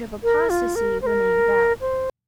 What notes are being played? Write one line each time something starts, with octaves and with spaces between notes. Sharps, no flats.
A#4
F4
A#4
C5
A#4
C5